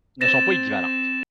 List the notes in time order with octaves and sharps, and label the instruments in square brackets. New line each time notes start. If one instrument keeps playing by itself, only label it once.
[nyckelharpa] C4 [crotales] A6 A#6 E7